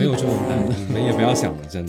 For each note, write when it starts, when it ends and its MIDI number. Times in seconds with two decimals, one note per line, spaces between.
0.12 0.74 42
0.12 0.74 48
0.94 1.49 48
0.94 1.49 51
0.94 1.49 57
0.94 1.49 61
0.94 1.49 64
0.94 1.49 65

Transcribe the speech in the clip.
没有中文版，你们也不要想了，真的。